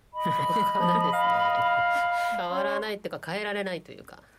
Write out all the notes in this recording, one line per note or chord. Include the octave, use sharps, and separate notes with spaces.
D#5 B5
F3
F5
C#4 C#5 C6